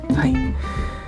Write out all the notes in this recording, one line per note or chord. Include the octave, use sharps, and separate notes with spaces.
D3 C4
D4
C4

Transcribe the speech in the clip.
はい